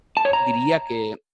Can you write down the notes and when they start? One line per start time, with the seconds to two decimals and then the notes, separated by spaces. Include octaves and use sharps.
0.17 A5
0.25 C#5
0.33 A#5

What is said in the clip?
diría que